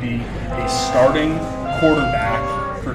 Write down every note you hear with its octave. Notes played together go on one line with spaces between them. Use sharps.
B3 C4 E5 G5
G#3 C4
F5
G3 C#5